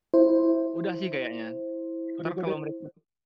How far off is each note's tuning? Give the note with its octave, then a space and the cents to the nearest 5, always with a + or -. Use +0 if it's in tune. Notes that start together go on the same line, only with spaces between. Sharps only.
E4 +0 C5 +5